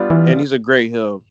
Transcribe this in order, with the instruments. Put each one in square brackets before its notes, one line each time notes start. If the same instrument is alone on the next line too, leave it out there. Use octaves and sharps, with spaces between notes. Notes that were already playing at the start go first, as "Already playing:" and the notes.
Already playing: [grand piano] G3 B3 D4 F4
[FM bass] E3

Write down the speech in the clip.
and he's a great heel.